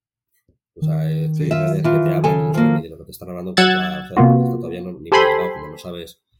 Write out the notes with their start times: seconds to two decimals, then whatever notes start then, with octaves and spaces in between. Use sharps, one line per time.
0.82 D#3
1.51 F4 E5
1.84 E3 F4
2.24 C#3 A4 G#5
2.54 F3 A#3
3.57 F#3 F#5 E6 F#6 G#6 A6
4.17 C3 A#3 B3 F4 F#4
5.12 G4 A4 C5 G#5 B5 C6